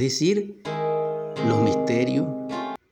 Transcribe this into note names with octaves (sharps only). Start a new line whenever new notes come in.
D#3 G#3 E4
C3 D#3 G#3
A3 C#4 F4 G4